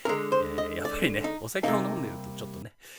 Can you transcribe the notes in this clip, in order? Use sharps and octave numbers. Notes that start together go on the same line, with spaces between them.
D3 G#3 A#4
C5
D#5
D5
D#4
C3 G3 A#3 D#4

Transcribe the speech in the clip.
えー、やっぱりね、お酒を飲んでるとちょっとね、